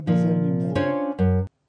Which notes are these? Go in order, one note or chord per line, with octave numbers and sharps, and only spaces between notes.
A#2 F3
C#4 D4 F4 C5 C#5
F#2